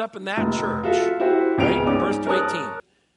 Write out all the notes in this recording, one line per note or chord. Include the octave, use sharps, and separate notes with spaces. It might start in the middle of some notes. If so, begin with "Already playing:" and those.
F1
F4 F#4 A4 E5
E4 F#4 G4 C5
C#2 C#3 B3 D7 F7
G#2 C#4 D5 D6
A#4 C#5 A5 D#6 F#6